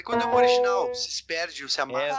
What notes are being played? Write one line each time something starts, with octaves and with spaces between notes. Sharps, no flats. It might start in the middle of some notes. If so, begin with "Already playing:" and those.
A#3
B3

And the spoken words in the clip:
E quando é um original, se perde ou se amassa.